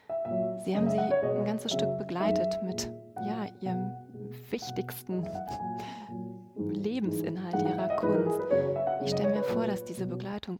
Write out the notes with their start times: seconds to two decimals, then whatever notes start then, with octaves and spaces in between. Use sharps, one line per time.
0.09 E5
0.25 A#2 E5
0.31 F#3
0.74 F#2 C#3 G#3 D#5
0.86 E5
0.98 F#5
1.11 C#5
1.22 B2 G#3 D#5
1.71 F#2 C#3 F#3 E5
2.20 F#2 D#3 G#3 E5
2.68 A#2 G#3
3.16 A#2 F#3 F#5
3.65 B2 G#3 F#5
4.13 B2 G#3
4.62 B2 G#3 F#5
5.11 F#2 E3 G#3 D#5
5.23 E5
5.35 F#5
5.47 G#5
5.59 A#2 F#3 G#5
6.08 A#2 F#3
6.56 G#2 E3 G#3
7.05 G#2 E3 G#3
7.53 G#2 E3 G#3 F#5
7.65 F#5
7.78 E5
7.90 D#5
8.02 G#2 E3 G#3 B4
8.14 A#4
8.26 G#4
8.39 B4
8.51 F#2 C#3 F#3 C#5
8.76 E5
8.87 F#5
8.99 F#2 C#3 G#3
9.12 D#5
9.24 C#5
9.35 B4
9.48 A#2 F#3
9.97 B2 F#3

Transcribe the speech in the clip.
Sie haben sie ein ganzes Stück begleitet mit, ja, ihrem wichtigsten Lebensinhalt, ihrer Kunst. Ich stelle mir vor, dass diese Begleitung